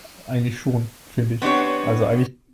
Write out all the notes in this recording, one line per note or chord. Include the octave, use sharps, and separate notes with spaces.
B3 C4 D4 G4 C#5